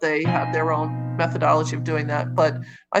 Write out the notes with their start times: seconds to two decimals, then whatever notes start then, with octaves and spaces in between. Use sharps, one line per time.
0.25 B2 F3 C4 D#4 G#5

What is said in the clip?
they have their own methodology of doing that. But I